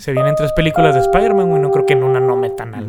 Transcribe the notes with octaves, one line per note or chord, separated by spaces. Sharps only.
D#5
G4 F5